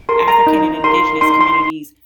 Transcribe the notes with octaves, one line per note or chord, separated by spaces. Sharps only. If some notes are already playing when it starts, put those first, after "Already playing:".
A#4 C6
A#5
D#4
A#4 C6
D#4 C6
C6